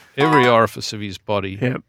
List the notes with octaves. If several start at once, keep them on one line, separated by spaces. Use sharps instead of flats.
F#4 B5
B4
B5
F#5